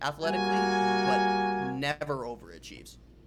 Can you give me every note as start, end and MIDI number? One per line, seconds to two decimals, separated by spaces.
0.23 1.76 55
0.23 1.76 58
0.23 1.76 66
0.23 1.76 80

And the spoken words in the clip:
athletically, but never overachieves